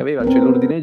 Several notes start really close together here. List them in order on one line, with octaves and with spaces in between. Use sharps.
B3 A#4 C4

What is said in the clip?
aveva, cioè l'ordine